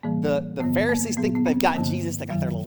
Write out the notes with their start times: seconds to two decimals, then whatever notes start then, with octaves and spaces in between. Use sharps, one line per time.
0.03 A2 E3 G3 A#3
0.60 G2 D3 F3 B3
0.89 A#3
1.17 A#2 F#3 B3
1.35 B3
1.46 C4
1.74 G2 D3 F3 A#3
2.30 F#2 D#3 F#3